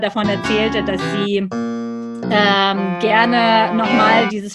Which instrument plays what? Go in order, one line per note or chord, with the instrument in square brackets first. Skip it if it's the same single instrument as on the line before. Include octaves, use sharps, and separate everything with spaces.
[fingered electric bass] A#2 F3 [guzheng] E4 G4
[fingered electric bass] D2 [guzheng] C#4 F#4 C#5
[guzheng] C3 E3 G4
[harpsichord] A#2
B1
[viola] F3
[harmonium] D#3 C#4 C5 [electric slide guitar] G3 [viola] F#5